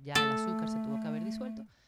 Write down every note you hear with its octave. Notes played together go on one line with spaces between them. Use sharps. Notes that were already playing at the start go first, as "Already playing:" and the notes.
A3 A4